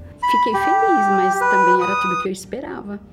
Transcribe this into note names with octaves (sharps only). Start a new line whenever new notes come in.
B5
G4
B4
D#6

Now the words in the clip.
Fiquei feliz, mas também era tudo que eu esperava.